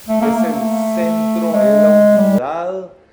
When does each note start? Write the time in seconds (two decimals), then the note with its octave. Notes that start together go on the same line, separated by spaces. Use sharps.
0.08 A3
0.21 A#3
0.35 A3
1.53 G#3
2.17 G3